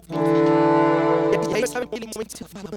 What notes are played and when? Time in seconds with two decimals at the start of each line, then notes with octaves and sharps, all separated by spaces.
0.10 D3 E3